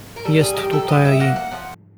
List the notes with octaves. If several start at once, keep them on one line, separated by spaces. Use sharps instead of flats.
A#4
G3 A4
G#4
D#3 G4
A4
G3 D#5
E5
A#3 F#5
F#5
F3 F#5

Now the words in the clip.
Jest tutaj